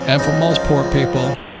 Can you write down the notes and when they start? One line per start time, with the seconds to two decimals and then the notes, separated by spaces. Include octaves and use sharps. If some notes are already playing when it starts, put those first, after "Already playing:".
Already playing: F2 C#3
0.19 C#2 D#4
0.51 F3
0.83 C#2
1.16 C#3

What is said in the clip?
And for most poor people,